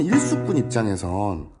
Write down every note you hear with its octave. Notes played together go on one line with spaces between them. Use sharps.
B2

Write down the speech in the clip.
일수꾼 입장에선